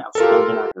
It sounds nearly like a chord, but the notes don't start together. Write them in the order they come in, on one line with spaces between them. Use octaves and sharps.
A4 A#4 F4 G4